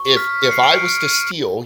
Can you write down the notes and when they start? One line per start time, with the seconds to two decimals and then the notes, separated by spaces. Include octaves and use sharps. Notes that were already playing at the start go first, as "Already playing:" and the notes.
Already playing: C#6
0.17 F6 B6
0.43 C#7
0.51 F6 C7
0.63 D7
0.69 C#7
0.86 F6 D7
1.03 D#7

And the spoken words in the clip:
if if I was to steal